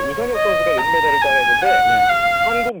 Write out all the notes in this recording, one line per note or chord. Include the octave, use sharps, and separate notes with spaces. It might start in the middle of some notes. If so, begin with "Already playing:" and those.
Already playing: C#5
D#5
A#5
G#5
F#5
F5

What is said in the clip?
우상혁 선수가 은메달을 따냈는데 네. 한국